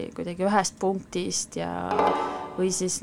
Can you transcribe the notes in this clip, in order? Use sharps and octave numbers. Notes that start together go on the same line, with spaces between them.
G#3
D4
F#3